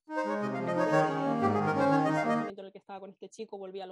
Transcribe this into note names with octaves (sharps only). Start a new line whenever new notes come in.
D#4
C5
G#3 C#5
C3 D#5
F5
F3
D#5
D#4 C#5
D#3 C#5
C#4
A#3
G#2 G4
G#4
D#3
A#4
C#4 C5
D#3 C#5
D#5
D#4
F5
A#3 D#5